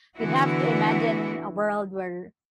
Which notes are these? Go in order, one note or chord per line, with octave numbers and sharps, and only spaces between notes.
D3 E3 B3 E4 F#4